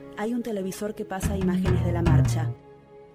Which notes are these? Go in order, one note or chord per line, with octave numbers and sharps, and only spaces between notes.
E2 F3
F#3
E2 A#2
E2 C3
A#2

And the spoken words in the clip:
hay un televisor que pasa imágenes de la marcha.